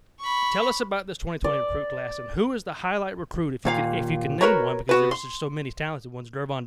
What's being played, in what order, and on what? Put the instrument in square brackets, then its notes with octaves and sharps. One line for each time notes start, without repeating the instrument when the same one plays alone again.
[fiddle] B5 C#6
[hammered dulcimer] D5
[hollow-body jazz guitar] D#2 A#2 F5
F#4 A#4 B4 C#5 A#5
B3 F#4 B4
C6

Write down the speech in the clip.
Tell us about this 2020 recruit class and who is the highlight recruit if you could if you can name one because there was just so many talented ones: Gervon